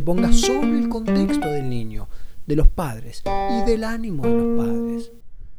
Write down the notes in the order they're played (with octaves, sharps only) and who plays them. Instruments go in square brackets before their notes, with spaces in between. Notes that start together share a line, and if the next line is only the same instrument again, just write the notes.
[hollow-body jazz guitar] A#3
G4
A#3
G3
D4
F#5
[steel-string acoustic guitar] G3
[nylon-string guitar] A#3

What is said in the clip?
ponga sobre el contexto del niño, de los padres y del ánimo de los padres